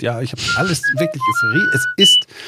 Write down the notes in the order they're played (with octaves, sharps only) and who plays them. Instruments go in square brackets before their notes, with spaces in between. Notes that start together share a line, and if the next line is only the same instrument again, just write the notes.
[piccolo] F6
G#6
D#5
C6
F6
F#6
F#7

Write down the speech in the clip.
Ja, ich habe alles wirklich. Es, es ist